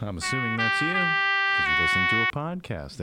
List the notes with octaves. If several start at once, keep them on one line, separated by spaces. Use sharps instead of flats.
F#4
G4
G4
F#4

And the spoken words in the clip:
I'm assuming that's you because you're listening to a podcast.